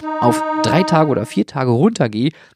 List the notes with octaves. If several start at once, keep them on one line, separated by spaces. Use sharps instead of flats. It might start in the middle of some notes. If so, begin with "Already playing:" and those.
D#4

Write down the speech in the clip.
auf drei Tage oder vier Tage runtergehe,